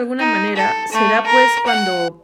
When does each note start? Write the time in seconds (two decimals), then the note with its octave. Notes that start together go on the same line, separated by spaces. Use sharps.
0.19 D#4
0.56 A4
0.92 A3
1.26 A#4
1.66 F#5